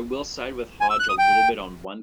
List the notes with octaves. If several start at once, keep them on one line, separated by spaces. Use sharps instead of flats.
G#5
E6
F#6
D#6
G5